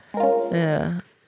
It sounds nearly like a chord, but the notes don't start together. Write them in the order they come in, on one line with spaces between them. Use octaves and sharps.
G#3 A#4 F4 C#4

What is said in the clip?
Eh,